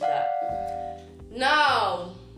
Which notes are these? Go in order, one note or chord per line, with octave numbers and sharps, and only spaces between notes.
D5 F5 F#5